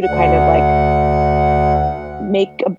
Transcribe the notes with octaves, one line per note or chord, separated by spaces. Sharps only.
D2 F#5